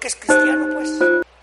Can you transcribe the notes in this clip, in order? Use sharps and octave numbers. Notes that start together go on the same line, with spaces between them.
D#4 G4 C5
F4 C5